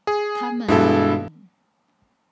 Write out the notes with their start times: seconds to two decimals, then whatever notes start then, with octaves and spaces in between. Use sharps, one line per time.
0.07 G#4
0.68 G2 B2 G#3 E4 A4